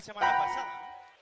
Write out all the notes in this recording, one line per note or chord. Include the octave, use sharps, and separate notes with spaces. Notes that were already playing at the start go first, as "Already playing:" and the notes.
F#5 G5 A#5 B5